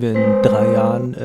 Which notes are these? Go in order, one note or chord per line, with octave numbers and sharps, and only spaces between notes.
G3 G#3 C4 B4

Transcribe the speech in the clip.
wir in drei Jahren,